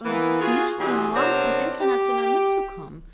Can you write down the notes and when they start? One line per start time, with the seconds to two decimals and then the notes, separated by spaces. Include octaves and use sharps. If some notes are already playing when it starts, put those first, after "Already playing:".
0.05 E3 A#3 B3
0.41 F4 F#4 G#4
0.78 B2 E3 G3 C4 G4 G#4
1.15 C3 B3 C4 D4 A#4 C#5
1.80 G4